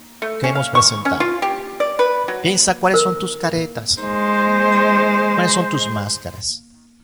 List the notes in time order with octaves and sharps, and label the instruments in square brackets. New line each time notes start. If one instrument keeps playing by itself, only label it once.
[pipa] A3
C#4
F5
C#6
C#4
F4
G4
D5
B4
F#3
[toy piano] A#4
[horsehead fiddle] G#3 C5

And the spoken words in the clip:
que hemos presentado. Piensa cuáles son tus caretas, cuáles son tus máscaras.